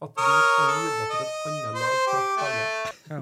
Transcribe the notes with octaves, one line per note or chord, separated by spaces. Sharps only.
A#4 C#5 D#6
A4
D#5
C5
G4
A3